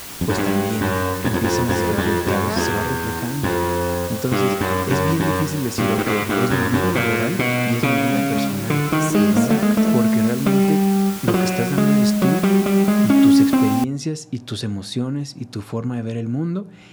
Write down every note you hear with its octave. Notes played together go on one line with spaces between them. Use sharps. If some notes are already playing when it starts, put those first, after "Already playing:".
F2
F#2
G2
F#2
F2
E2
F2
F2
F2
F#2
E2
F2
G2
F#2
F#2
F#2
G2
G2
G#2
G2
F#2
F#2
A#2
B2
C#3
D3
D#3
G#3
A#3
A3
G#3
A3
G3
F3
F#3
G#3
F#3
G3
G3
G#3
C#4
C4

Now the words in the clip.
pues también empiezan las dificultades, se va reflejando. Entonces, es bien difícil decir, ok, es mi vida laboral y es mi vida personal. Sí, exacto. Porque realmente lo que estás dando eres tú y tus experiencias y tus emociones y tu forma de ver el mundo